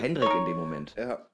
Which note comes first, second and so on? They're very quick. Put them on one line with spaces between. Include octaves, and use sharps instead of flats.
C#5 D#4 A#4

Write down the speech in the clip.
Hendrik in dem Moment. Ja.